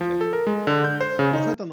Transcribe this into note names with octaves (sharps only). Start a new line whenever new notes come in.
F3
A4
A#4
G#3
D3
G6
C5
C#3
D#4